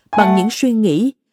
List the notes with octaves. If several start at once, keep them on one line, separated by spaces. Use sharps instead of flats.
G#5
A3 F#5 A5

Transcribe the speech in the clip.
bằng những suy nghĩ,